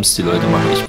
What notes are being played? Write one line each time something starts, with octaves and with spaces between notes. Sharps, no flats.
A2 E3
G4